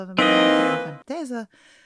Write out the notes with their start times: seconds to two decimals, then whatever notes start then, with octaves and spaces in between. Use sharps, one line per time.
0.19 E3 A#3 C4 D#4 B4 D#5